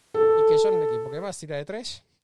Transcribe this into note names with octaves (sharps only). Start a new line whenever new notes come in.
A4